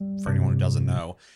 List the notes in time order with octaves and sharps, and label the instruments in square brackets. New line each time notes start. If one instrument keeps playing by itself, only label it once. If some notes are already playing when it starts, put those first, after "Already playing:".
Already playing: [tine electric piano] G3
[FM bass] G2 [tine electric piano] C3